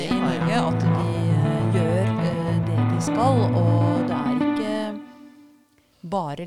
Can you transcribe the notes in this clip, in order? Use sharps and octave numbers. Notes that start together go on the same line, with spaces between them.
B3
E3
E3
B3
A2
E3
A2
A2
D3
A3
A2
A3
A2
A3
E3
E3
A2
A2
B3
E3
D4
A2
B3
A2
D4
D4
B3
B3
B3
D4